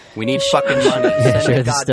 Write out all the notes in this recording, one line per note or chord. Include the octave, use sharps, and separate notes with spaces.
C#5
D#5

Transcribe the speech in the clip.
a- We need fucking money. Send share the the stuff.